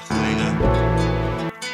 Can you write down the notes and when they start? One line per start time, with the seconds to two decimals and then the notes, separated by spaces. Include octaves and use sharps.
0.10 D2 A2 D#3 E3
0.60 A#1 A#2 A#3 F#4 A4 C5 C#5